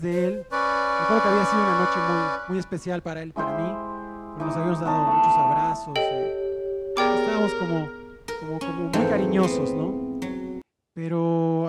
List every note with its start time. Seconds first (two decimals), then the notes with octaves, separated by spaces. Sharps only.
0.12 C5
0.52 C#4 B4 D5 C#6
3.36 G#3 E4 G4 C5
4.40 E3 D#4 D6
4.85 B3 C#5 A5 A#5
5.07 A3 A4
5.96 G4 A4 C#5 D#5 G5
6.97 B3 G#4 A#4 D5 G5 D6
8.28 A#4
8.61 C#4
8.93 F2 G#2 E3 A3 C4
9.43 B3 C4
10.22 F#3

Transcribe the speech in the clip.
de él. Me acuerdo que había sido una noche muy, muy especial para él, para mí, porque nos habíamos dado muchos abrazos. eh, estábamos como, como, como muy cariñosos, ¿no? Pero